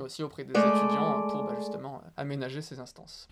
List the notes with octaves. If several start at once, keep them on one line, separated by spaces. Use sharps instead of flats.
G#3 A3 D5